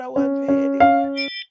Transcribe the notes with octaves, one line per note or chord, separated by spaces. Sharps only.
C#4
C#4
C#4 F5